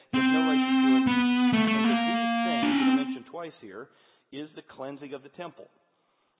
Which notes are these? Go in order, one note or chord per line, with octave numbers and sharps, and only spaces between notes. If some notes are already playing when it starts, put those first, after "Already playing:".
C4
B3
A3
A3
A#3
D4
C#4
C4